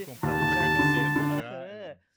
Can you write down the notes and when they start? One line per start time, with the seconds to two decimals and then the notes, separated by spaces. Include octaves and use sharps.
0.23 D#2 A5
0.42 D#2
0.60 D#2
0.79 D3
0.97 D3
1.16 D3